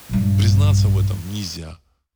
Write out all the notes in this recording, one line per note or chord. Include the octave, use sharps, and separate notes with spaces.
A#1 G2